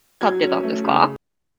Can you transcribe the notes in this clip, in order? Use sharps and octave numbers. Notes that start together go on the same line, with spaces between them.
F#3 G#6
C#4
A3
C#3